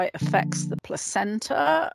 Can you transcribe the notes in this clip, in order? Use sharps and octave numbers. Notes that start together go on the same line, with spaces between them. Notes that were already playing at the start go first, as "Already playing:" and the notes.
D3 F3 A#3 D4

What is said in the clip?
it affects the placenta